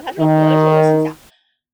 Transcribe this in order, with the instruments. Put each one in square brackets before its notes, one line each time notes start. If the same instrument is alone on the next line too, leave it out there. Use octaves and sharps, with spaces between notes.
[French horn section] D#3